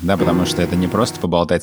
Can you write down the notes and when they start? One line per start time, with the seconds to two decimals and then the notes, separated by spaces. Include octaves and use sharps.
0.18 F#2 B2 D#3 F3